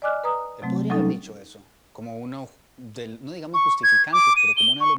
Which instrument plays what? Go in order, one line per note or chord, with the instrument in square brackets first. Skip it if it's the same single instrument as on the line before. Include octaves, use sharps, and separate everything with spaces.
[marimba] D5 D#5 G#5 D6 F6 F#6
B4 A#5 D#6
C3 F#3 A3 C4
F#3 G3 C#4 D#4 A4
[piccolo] C#6
G#6
D6
D#7
G7
C#6